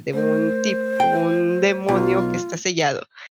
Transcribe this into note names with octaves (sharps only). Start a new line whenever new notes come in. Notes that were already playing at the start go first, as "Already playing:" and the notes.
A3 A#4 C5
G5
B1 F4